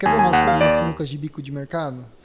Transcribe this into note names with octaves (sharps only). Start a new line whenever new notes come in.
D#2 G#5
G#5
D#2 F#5
F5
D#2 D5